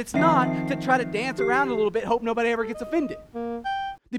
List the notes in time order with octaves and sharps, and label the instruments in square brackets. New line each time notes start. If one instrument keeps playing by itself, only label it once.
[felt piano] D#3 F3 [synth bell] C4 E5 C7
[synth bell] G4 C7
[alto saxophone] A4
D#5
A#3
G5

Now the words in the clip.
it's not to try to dance around a little bit, hope nobody ever gets offended. The